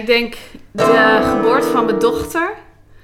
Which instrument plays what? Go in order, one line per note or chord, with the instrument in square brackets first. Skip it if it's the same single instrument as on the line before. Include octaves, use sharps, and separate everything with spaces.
[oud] D3 E3 C5 [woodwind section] B3 [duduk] C4
[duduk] A#4